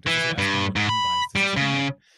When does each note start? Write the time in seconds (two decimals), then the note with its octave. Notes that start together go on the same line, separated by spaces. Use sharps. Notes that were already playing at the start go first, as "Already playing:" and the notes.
0.07 E3
0.38 G2
0.76 G#2
0.89 B5
1.36 G3
1.57 C#3